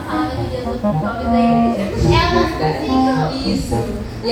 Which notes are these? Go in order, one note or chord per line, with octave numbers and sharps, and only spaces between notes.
C2 D#4
A#2
D#2 A#3
G#3
D#3
G#3
D#2 A#3
D#3
C2
A#2
D#2
D#3
D#2 C4
D#3
C2
A#2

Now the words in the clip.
palavra de Deus para os jovens da igreja. É uma Isso. E